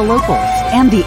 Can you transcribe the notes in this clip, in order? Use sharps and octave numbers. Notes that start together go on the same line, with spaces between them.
C6
C#6
E5
F#5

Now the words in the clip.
locals, and the